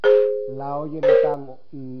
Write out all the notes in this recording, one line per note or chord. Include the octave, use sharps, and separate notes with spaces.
G#4 C5
C5
A#4 C#5